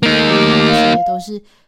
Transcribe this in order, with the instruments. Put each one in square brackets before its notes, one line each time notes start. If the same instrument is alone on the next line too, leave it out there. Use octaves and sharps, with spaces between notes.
[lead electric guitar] A#3 D#4
[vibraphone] A3 G4 D6
F5